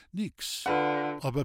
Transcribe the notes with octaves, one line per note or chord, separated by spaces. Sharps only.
D3 F4 B4 F#5